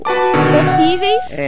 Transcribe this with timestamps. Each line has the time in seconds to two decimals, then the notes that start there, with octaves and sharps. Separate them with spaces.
0.05 F#4 B4 A5 D6
0.34 B2 D3 D#3
0.67 F#5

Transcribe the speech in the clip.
possíveis É.